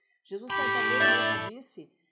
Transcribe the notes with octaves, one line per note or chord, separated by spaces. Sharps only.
A2 G4 B5
D4 E5 G6